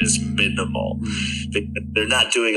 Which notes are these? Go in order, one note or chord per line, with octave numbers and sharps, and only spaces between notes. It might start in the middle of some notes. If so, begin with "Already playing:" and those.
E2 C#3 G#3 A#3